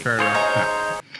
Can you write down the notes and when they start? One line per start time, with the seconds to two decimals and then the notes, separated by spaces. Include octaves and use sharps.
0.19 G#4 C5 C#5 F5
0.34 D#4 G#5 A#5